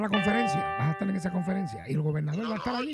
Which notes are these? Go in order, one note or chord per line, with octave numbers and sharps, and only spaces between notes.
G4 D5